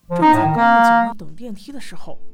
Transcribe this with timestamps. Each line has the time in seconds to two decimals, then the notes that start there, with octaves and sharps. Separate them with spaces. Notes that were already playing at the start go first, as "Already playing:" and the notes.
0.11 F3
0.22 D#4
0.33 A2
0.45 D#3
0.56 A#3